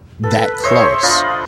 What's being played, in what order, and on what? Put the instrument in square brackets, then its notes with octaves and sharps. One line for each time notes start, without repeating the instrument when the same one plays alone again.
[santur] A4 [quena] B4
[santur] C5 D#5 E5 [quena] C#5
[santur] D4 F4 D#5 [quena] B5